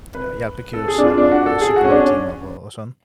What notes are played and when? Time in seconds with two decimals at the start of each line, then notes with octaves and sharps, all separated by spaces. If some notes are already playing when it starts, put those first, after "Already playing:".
0.15 B4
0.73 A4
0.88 G#4
0.98 D4
1.03 F4
1.18 D4
1.31 F#4
1.46 A4
1.61 G#4
1.76 F#4
1.84 C#4
1.90 D4
2.00 C#4